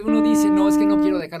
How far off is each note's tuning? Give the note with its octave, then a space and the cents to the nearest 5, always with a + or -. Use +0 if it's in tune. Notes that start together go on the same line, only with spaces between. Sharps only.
D4 +35